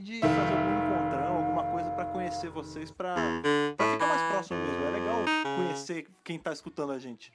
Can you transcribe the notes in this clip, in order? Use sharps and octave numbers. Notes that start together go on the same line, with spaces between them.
F1 D#3 E5 F5
E2
D3
A2
E3
F2
D#4
C#3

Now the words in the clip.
de fazer algum encontrão, alguma coisa para conhecer vocês, pra, pra ficar mais próximo mesmo. É legal conhecer quem tá escutando a gente.